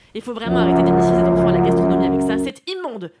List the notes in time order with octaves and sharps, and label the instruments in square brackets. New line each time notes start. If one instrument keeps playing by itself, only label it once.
[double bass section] C#2 A#3 [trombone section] F#2 [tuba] F3